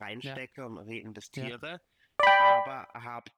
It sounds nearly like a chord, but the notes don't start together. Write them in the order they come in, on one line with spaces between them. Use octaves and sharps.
D5 B5 G5